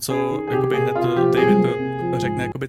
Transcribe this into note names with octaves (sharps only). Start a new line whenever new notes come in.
C#4 G#4
D#3
G#4
C3 G4
A#3 G#4
C3 F4
F3 G4
C3 G#4
A#3
C3
F3
G#2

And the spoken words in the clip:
co jakoby hned David Hmm. hmm. řekne, jakoby